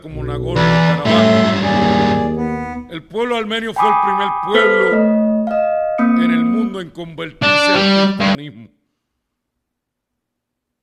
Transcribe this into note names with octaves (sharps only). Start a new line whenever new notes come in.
B1
E2 B4 D5
F#2 A2 G3 E5 C6
D#2 G#4 D5
B3
G5 G#5 B5 D6 D#6
B3 A4 B4 C5 F6 B6
A3 C#5 D#5
D#5 F5
A#3 C4 D#6 C#7
D4
G3
G2